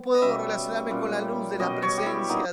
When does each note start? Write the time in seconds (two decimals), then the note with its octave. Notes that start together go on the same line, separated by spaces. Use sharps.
0.14 D#5
0.21 B2 G3 C#4 E5
0.90 A#2 G3 C#4
1.60 B2 G3 C#4 D#5
1.82 C#5
1.98 G4
2.06 E4
2.29 A#2 B3 D#4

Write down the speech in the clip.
puedo relacionarme con la luz de la presencia